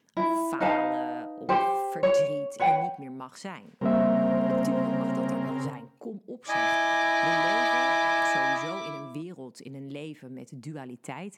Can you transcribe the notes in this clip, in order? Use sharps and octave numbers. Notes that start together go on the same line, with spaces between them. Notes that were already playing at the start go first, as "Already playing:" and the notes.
E4
D#4 B4 F5 A5
G4 C5
C#5
B4 C#5 F#5 G5
C#3 G3 A#3 C4 A#4 C5 E5
E4 D#5 G#5 D6